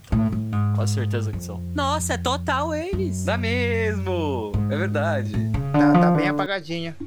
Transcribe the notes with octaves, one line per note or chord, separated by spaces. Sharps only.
A2
A2
G#2
F2
F#2
G#2
A2
C#3
D3
F3
D3